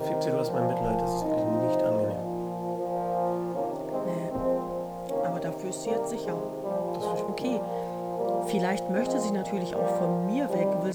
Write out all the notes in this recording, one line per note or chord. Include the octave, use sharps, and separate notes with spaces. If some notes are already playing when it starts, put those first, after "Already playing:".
Already playing: C3 D#3
A#2 F3
C3 F3 C4 D#4
A#2 F3
A#2 F3
C3 D#3 A#3 C#4
G#3 C4
A#2 F3 G#3 C4
C3 D#3 A#3 C#4
C3 D#3 G3 A#3
F3 G#3
A#2 F3 G3
F3 G#3
A#2 F3 G3 A#3
A#2 F3 G3 A#3
A#2 F3 G#3 C4
A#2 F3 G3 A#3
C3 D#3 G3